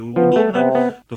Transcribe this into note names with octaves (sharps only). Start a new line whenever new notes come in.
F3 B3
A3
C3 B3
B3